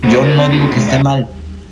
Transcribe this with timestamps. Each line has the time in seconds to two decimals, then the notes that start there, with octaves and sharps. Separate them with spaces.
0.04 A3 F#4 A4 C5 F#5
0.23 A#4 D5
0.37 C4
0.52 A#3 C#4 D#4 F4 G4
0.71 B2 G#3
0.87 F#2 D5 E5 F#5 G#5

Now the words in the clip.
Yo no digo que esté mal,